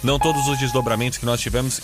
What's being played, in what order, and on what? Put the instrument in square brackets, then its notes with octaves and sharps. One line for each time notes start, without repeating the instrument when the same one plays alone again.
[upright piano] G#5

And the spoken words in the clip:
não todos os desdobramentos que nós tivemos.